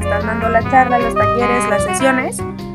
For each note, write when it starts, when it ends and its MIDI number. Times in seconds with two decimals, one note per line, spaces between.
0.04 0.19 74
0.23 0.42 58
0.43 0.58 76
0.65 0.88 59
0.90 1.09 73
1.16 1.35 75
1.41 1.66 56
1.70 1.84 74
1.88 1.96 66
2.00 2.18 64